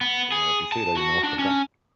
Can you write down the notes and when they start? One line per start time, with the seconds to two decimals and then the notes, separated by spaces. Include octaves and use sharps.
0.01 B3
0.32 G#4
0.72 A5
0.97 F#4
1.23 D4
1.39 C#4